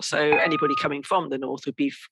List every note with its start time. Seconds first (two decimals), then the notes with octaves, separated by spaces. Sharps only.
0.32 G#5
0.39 E5
0.45 D#6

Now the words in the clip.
So anybody coming from the north would be